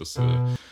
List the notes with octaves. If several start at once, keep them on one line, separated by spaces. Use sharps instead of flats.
B2